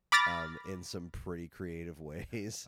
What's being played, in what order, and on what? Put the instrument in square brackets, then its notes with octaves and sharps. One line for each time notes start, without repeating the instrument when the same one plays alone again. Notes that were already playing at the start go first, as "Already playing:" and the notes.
[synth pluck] B5 D6 F6 A6 A#6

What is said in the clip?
Um, in some pretty creative ways.